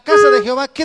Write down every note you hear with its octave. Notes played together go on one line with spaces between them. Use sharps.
G#4